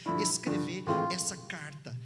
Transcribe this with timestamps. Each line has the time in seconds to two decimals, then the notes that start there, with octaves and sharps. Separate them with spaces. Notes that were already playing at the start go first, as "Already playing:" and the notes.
0.06 G2 D3 F3 E4
0.46 G2 D3 F3
0.87 A2 E3 G#3 C4 E4 F4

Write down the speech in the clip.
escrever essa carta.